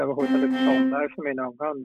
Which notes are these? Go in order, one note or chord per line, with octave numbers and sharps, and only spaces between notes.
C4
C4